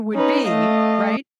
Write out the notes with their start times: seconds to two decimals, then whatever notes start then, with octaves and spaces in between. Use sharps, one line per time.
0.15 C#4 D#4 B4
0.47 A3 D#5 F5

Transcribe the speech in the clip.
would be, right?